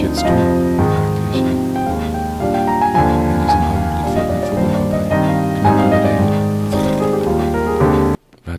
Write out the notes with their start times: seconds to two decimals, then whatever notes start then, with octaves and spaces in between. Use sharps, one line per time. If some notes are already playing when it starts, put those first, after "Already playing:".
Already playing: D2 D3 F3 C4 D#4 D5
0.18 F5
0.25 F2 C3 F3 D#5
0.78 G#2 D#3 G#3
1.34 C3 F3 C4 D#4
1.76 G5
1.86 D#2 D#3 G#3 F5
2.14 G5
2.40 A#2 G3 D4 F5
2.54 G5
2.67 A#5
2.82 G#5
2.94 D#2 D3 F3 G#5
3.49 D#2 D#3 A#3 G#5
3.76 F5
4.03 A#2 G3 A#3 D4 F5
4.16 D#5
4.29 D5
4.43 D5
4.57 G2 D#3 A#3 D4 C5
4.75 D5
4.92 D#5
5.10 G2 D#3 G3 C4 D#4 D#5
5.28 F5
5.64 G#2 G3 C4 D#4 G#5
5.79 F5
5.92 D#5
6.04 D5
6.18 G#2 D#3 G#3
6.72 G#2 D#3 G3 C4 D#4 D5
6.85 C5
7.00 G#4
7.13 G4
7.26 D#2 D#3 G3 F4
7.40 G4
7.54 A#4
7.66 G#4
7.80 D#2 D3 G#3 C4 G4